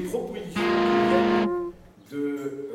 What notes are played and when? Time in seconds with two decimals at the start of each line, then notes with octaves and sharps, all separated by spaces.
0.56 G#3 A#3 F4